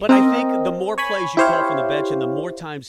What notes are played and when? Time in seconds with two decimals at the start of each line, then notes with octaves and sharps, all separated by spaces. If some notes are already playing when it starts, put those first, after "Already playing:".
0.09 C4 A#4 D#5
0.98 C#5 G#5 B5
1.37 E4 G4 C5 C#5 F5